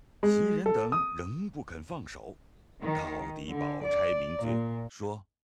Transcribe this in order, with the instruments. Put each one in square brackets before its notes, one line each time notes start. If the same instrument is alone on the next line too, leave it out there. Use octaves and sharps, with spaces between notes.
[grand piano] G#3
A4
D#6
[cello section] D#3
D3
D5
A#2